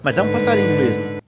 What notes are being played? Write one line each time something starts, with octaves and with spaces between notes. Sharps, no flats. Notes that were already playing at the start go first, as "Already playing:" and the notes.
G#2 D3 B4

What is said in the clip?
Mas é um passarinho mesmo.